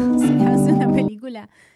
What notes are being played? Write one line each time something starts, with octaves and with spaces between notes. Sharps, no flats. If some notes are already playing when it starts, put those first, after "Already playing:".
Already playing: B3
D#4
D3
G3
D3
G3
D#4